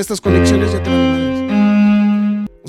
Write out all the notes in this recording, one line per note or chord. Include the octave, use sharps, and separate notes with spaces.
F2
C4
G#3